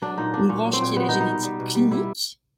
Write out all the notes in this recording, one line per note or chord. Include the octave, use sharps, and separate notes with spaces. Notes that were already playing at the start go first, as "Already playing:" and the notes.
F#3 D4
A#2 D#4
A#2 D4
A#2 C#4
F#3
C4
A#2
G3 B3
G3 D#4
D#4
B2
G3
B2
G3
G3 E4